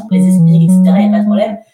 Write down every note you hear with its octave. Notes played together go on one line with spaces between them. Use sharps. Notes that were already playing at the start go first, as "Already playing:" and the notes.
F#3
E3
F#3
G#3
G#3